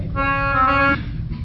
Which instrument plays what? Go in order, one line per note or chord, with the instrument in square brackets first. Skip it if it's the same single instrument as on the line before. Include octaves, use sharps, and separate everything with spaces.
[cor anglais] C#4
C4
C#4
C#4